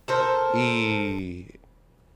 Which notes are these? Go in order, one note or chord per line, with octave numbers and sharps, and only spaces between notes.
A4 A#4 C5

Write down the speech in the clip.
Y